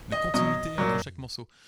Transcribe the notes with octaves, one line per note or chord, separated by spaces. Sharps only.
D#5
B2 F#3 D#5
A#2 F#3